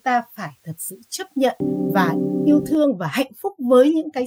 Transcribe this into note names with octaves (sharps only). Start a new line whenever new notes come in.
D3 F#3 C4 D4 G4